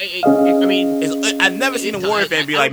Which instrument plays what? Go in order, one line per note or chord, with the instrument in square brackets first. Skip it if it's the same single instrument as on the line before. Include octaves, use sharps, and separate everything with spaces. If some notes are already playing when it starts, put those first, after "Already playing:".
[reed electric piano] C#4 G#4 D#5 F5